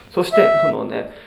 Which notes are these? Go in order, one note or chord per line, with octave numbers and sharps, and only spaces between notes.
E5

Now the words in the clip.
そしてそのね、